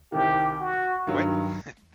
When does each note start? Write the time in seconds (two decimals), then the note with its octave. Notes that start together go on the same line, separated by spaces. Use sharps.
0.12 C2 C3 D#3 G4
0.60 F#4
1.07 G2 D#3 F#3